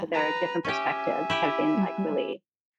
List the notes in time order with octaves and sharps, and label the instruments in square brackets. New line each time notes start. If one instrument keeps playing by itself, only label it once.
[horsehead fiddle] B4 A#5
[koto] C#4 G4 [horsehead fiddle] E5 G#5
[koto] E4 G4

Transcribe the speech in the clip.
to their different perspectives have been mm-hmm. like really